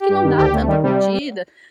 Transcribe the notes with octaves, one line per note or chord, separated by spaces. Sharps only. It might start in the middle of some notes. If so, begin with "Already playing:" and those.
Already playing: G4
G2
D#3
D2 G4
D2 A3
D#3 G3
C3 G3